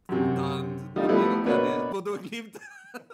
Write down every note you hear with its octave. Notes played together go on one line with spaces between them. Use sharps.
F#2 C3
G3 D#4 F4
F3 G3 A3 B3 E4
B2 A#3 D4 B4 C#5